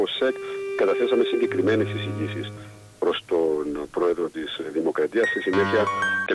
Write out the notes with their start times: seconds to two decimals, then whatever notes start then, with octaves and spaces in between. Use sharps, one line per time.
0.18 G4
1.51 G#2
5.24 A#6
5.53 G2
5.87 C#6
6.02 G6